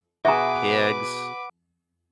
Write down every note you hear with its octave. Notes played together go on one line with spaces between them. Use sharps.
B2 G#4 B4 E5 F#5 A#5 D6